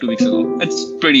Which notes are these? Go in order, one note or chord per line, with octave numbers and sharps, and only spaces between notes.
C5
B3
E4
G4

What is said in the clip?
two weeks ago it's pretty